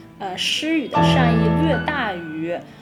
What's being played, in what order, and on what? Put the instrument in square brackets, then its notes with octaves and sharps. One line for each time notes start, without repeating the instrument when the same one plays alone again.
[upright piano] E1 E3 D5 A5 D6
F#6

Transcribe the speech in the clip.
呃，施予的善意略大于